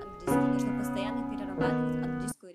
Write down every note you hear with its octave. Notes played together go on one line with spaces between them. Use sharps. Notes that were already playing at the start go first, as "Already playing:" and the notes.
Already playing: G#4
C#3 B3
D#3 B3